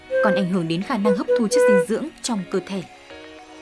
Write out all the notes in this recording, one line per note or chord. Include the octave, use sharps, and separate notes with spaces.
C5
B4
B4
B4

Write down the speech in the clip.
còn ảnh hưởng đến khả năng hấp thu chất dinh dưỡng trong cơ thể.